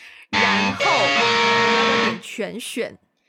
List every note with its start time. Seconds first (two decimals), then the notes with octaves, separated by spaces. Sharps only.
0.33 G2
0.80 C#5 F5
1.15 A2 A#4